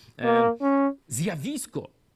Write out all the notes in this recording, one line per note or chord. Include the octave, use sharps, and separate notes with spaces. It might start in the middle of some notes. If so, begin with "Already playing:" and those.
A#3
C#4